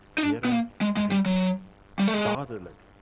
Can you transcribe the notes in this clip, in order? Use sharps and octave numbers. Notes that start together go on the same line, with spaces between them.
D#4
D4
B3
A#3
G#3
G#3
G3
F#3
G3
A3
G#3